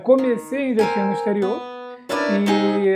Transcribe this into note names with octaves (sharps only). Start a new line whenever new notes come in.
D#3
C4 A#4 G#5
B3
C#4 D4 E4 A#4 B4 D5
C3 G#3 C4 D#4 G#4